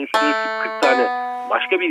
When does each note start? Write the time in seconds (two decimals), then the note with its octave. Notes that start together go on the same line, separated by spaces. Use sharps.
0.14 A3
0.83 B3